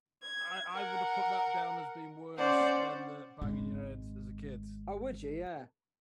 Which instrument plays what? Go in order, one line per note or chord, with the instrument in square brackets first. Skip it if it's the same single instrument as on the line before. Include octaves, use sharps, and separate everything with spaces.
[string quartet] G#6
A#4 F#5
C#4 C5 D5 F#5
[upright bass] G#1 G#3